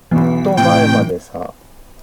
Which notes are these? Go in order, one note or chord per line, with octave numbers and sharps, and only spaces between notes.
B1 B2 E3
A2 C3 G5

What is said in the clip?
と前までさ